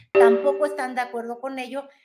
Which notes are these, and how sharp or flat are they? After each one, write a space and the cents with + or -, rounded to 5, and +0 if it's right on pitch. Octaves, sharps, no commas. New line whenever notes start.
G4 +0 D5 +0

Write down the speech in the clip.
tampoco están de acuerdo con ello.